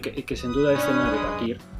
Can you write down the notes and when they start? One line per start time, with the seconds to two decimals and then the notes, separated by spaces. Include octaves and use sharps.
0.38 B4 D#6
0.74 C3 C#4 D4 D5
1.11 G#3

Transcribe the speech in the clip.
que, y que sin duda es tema a debatir